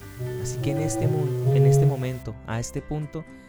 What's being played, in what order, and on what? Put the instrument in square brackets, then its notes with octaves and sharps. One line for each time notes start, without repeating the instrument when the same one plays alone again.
[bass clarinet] B2
A2
A2
B2
C#3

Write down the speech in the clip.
Así que en este, en este momento, a este punto,